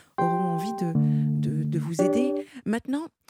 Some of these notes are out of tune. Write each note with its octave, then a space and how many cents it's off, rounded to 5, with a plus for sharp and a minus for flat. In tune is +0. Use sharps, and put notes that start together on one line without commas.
G4 +0 G5 +0 C6 +0
D3 +0 A3 +25
D4 +0 G4 +0 C#5 +40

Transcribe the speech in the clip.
auront envie de, de, vous aider. Maintenant,